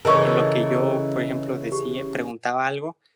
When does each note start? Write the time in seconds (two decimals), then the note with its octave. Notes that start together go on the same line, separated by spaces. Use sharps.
0.05 C#3 E3 C#4 D#4 A4 A#4 C#6
1.72 G4